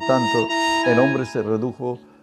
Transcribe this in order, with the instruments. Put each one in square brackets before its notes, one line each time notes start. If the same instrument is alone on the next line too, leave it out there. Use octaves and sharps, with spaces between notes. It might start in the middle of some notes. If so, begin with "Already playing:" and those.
Already playing: [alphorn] E4 [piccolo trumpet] A#5
[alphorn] E4 [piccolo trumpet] A#5
[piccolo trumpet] G#5